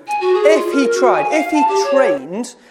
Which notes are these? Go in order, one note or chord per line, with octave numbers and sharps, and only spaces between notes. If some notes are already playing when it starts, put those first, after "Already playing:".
G#5
F#4
G#4
F4
A#4
F#4
G#5
F5
A5
G4
C#5